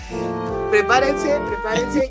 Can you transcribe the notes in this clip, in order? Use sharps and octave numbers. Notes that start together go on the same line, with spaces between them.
A2 F3 A3 A#3
G4
G2 F3 A3
A#4
G2 D3 G3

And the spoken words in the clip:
prepárense, prepárense.